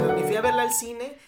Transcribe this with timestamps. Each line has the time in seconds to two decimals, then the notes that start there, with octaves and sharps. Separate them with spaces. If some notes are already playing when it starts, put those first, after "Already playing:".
Already playing: D3 F#3 A#3 D4
0.09 F#5
0.43 A5